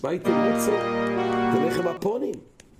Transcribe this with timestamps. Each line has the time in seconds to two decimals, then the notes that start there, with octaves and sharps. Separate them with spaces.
0.24 A#2 G3 A#3 D#5
0.71 D#5
1.16 F#4